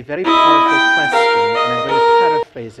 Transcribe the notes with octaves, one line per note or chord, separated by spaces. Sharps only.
E4 D#5
G5
A#4 F5
D#5
A#4